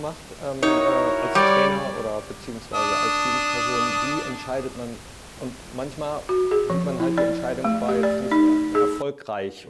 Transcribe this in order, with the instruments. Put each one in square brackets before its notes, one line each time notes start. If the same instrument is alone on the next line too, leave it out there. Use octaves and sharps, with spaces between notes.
[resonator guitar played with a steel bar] D#4 C#5 [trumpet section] E4 F#4 A#4
[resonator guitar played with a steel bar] G3 [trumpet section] C#5 D5
[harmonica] D4 D#6
[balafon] F#4
G#4
F3
E4
D5
A3
G4
D5
D#4
G#4